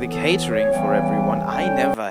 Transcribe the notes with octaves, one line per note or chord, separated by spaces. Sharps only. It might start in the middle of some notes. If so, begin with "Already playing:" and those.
Already playing: A2 E3 B3
A4
C#5
C#3 E3 G3 B3 G5
D3 G3 C#4 G5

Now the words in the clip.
the catering for everyone I never